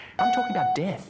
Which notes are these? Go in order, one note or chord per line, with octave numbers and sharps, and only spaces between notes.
F#5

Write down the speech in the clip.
I'm talking about death.